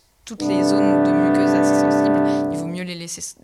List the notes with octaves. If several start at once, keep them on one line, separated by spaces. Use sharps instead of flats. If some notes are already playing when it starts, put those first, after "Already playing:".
G2 C3 A3 B3 D4